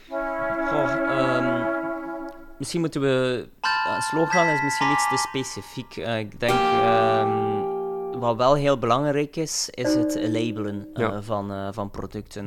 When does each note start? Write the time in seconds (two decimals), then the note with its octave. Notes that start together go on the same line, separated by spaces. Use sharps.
0.08 C#4 E4
3.64 A5 B5 C6 F6 G6 A6
4.30 A5 G6 G#6 B6
4.81 G#5 A#5 C6 D6 A#6 B6
6.48 F3 A#3 C#4 G4
9.84 D#4 F#4 C5 D5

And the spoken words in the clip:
Goh, ehm, misschien moeten we. Een slogan is misschien iets te specifiek. Eh, ik denk. ehm, wat wel heel belangrijk is, is het labelen eh, van, eh, van producten.